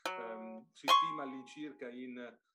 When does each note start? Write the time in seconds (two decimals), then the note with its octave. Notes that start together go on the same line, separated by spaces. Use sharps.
0.05 F#3
0.88 G#5 C6 C#6